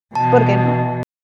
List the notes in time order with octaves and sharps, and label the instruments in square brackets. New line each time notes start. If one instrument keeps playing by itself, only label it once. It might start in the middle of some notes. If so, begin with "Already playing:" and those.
[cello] B2 E3 [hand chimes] A5